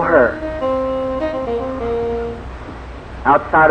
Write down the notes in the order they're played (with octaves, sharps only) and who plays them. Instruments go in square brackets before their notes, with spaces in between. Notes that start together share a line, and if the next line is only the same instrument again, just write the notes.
[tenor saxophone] C4
D#4
D#4
C4
D#4
C4
A#3
C4
A#3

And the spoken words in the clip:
her. Outside